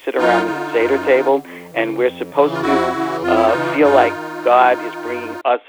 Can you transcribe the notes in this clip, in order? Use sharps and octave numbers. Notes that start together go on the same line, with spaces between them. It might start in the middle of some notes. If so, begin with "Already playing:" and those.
F#2 D#4 F4
D3
F#2
D3
F2
C#3 E3
F2
C#3 E3
F4
F2 E4 F#4
C#3 E3
F2 F4
E4
D#4 F4
C#3 E3
G2 D#4 F4
D#3
G2
D#3
G2